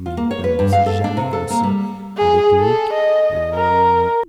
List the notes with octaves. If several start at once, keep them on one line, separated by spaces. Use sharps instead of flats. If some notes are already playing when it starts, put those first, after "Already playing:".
F4
A#3
C#5
B4
G2
F5
A4
D4
C3
A4
A#3
G3
G#4
A4
D#5
A#4